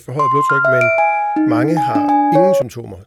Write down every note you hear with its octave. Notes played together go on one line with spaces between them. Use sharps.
C6
F6
E5
D7
G#5
D#4
G#5
D4
G#5
C#5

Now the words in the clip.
forhøjet blodtryk, men mange har ingen symptomer.